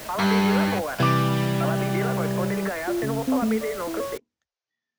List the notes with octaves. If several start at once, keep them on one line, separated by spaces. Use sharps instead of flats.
G2 G3
C3 E3 G3 D6
F4
C#3
C4
A3
D5
E4
C#5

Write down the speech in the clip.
fala bem dele agora. Fala bem dele agora, que quando ele ganhar, vocês não vão falar bem dele, não, que eu sei.